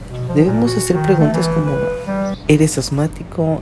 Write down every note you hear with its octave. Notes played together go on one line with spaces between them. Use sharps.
B2
F3
A#2
F#4
D#3
A3
E3
B4
G3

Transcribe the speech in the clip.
debemos hacer preguntas como, ¿eres asmático?